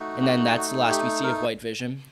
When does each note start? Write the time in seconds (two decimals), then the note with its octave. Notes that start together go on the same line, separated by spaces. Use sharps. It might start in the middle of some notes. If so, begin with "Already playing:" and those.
Already playing: A3 D#4 F#4
0.22 G4
0.57 F#4
0.90 G4
1.23 A#4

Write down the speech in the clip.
And then that's the last we see of White Vision.